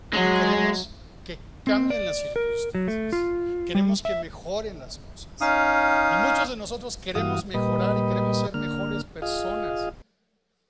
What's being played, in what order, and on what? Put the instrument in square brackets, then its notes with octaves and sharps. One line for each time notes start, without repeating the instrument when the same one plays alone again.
[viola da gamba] F#3 [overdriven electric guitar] G#3
[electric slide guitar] C4
D5
A#4
F#3
A3
F4
G3
E5
[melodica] C#4 D#4 F5 D#6
[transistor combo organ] G2 E3 F#4 F5 D#6
A#2 G3 B4 D#5
D3 A#3 F6
F4 G#4 D#5 F5